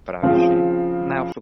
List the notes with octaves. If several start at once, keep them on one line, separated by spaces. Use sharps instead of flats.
C#3 F3 C4